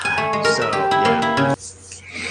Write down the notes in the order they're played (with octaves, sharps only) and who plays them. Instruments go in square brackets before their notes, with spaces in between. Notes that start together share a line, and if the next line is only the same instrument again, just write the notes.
[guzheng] G#5
A3
G#3
A#4
E5
G4
E4
A#3
E4
C#3